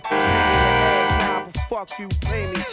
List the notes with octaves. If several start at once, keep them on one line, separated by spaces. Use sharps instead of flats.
G#2 D#3 A#3 G4 F#5 B5